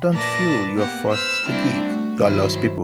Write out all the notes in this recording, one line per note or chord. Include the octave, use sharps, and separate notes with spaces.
A#2 A#4 B4 D5 A5 A#6
A#3 B3 G4 F#5
B4 C5 E6 F6
G3 A#3 C4 D4 E4
A3 F#4
G2 B2 D#3 F#3 E4 C5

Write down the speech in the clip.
don't feel you're forced to give. God loves people